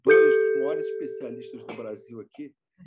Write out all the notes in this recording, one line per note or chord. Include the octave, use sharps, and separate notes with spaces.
G4 A4 G6 C#7